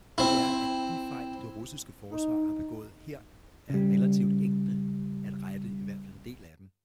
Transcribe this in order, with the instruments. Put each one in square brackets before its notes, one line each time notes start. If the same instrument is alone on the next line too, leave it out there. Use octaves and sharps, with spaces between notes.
[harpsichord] C4 E4
[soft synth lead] D#4
[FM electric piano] C#3 G3